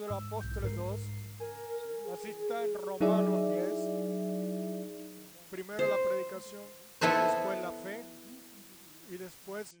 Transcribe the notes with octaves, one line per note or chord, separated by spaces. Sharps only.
G#2 E6
B1 G6
G#2 A#4 C7
A#4 G#5
G#4
F#3 D#4 E4 G#4 D5 E5
C5
B3 E4 A4 B4 C5